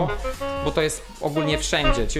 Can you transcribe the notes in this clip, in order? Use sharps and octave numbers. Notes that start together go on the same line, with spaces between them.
G#3
C4
C#4
D#4
C#4
D#4
D#4
C#4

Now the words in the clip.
mhm. Bo to jest ogólnie wszędzie. Ci